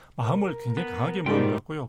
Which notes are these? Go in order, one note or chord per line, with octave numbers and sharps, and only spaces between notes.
A#4
B3
G#2 D#3 G3 B3 D4 F4 G5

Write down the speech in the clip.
마음을 굉장히 강하게 먹은 것 같고요.